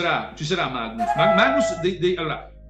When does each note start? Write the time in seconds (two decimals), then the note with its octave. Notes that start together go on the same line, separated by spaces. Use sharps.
0.99 F5
1.08 G#5
1.16 E5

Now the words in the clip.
sarà, ci sarà Magnus. Ma- Magnus, dei, dei- allora,